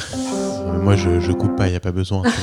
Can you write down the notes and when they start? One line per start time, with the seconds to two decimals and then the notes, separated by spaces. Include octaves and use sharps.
0.13 C4
0.32 G3
0.50 G3
0.69 G3
0.87 F4
1.05 F4
1.23 C4
1.42 C4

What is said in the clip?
mais moi, je, je coupe pas, il n'y a pas besoin.